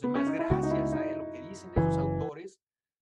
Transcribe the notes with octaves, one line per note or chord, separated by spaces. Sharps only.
B3
C#4
D#4
E4
C#2 C#3 G#3 B3 F#4
D#4
E4
D#4
F#1 F#2 C#3 E3 F#3